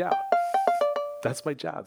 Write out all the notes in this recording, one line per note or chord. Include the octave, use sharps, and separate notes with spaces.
G5
F5
G5
F5
D5
D5